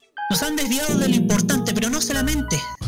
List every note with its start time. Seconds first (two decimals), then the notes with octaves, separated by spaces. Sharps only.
0.17 G#5 G6
0.34 A#4
0.88 A#2 E3 F3 G3 G#3 A#3
1.50 A#3 G#4
2.14 B1 D#5 F#6
2.48 B5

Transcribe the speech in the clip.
nos han desviado de lo importante, pero no solamente